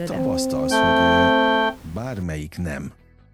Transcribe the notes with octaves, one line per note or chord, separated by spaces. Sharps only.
C4
A3 G5